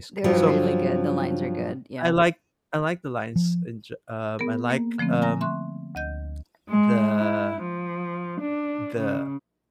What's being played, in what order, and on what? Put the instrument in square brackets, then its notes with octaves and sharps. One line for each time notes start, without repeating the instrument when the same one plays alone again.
[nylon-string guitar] G2 F3 F#3
[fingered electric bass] F3
[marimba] B3 G#4 A#4
A#3
D3 F3 A3 B3 C4
G#5 A#5 A#6
E5 C6 C#6 F#6
D2 D#5 G6
[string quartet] G#3
E4
F3
D4
C#3